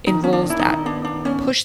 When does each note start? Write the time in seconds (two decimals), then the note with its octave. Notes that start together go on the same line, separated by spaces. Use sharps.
0.07 D#3 D#4
0.24 C#4
0.33 D4
0.46 D#3 E4
0.60 D#4
0.85 B3 D4
1.05 D4
1.25 B3 C#4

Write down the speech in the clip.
in roles that push